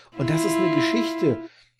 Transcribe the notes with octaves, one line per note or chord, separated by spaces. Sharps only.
E4 F4